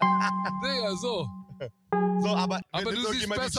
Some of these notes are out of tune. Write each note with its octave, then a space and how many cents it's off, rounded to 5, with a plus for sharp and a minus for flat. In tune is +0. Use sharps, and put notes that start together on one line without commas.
F#3 +30 G5 +35 C6 +0
F#3 +0 G#4 -30 G#5 +0